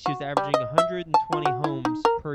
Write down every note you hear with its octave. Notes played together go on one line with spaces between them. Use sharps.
F#4
G3
D#5
E5
A5
F4
F#4
E4
D#4
A#4